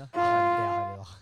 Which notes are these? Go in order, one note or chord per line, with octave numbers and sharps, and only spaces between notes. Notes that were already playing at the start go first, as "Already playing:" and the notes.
F4